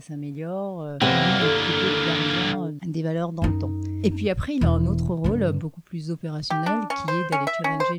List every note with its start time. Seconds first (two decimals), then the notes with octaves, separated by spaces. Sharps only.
1.01 F#2 C3 E3 A#3 B3
1.41 D3
3.42 F#2 D#4
4.61 E1 E2
5.24 G2 C#3
6.50 G4
6.66 D4
6.90 C#4
7.08 C5
7.32 C#4
7.47 E5
7.64 C#4
7.80 C5